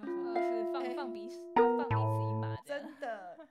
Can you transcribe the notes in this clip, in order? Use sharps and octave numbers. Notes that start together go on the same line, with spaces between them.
C#4 F4
F4 E5 F5
B3 A#4 A#5
A2 A5 B5